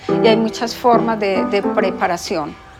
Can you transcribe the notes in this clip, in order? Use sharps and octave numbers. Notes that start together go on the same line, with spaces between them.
E3 G3
E3 G3
B3 D4
A3 C4
G3 B3